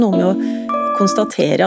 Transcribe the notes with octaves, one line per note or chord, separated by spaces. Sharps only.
A#3 C#4 E4
D5 D6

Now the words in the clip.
noe med å konstatere